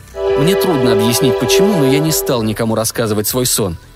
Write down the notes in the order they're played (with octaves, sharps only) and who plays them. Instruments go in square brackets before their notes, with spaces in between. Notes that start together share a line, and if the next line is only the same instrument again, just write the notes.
[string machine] G4 B4 D5 E5 G#5 B5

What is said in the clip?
Мне трудно объяснить почему, но я не стал никому рассказывать свой сон.